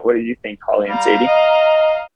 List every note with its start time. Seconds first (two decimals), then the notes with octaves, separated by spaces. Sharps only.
0.89 G3 F5 A#5
1.26 D#5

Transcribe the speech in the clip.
what did you think, Holly and Sadie?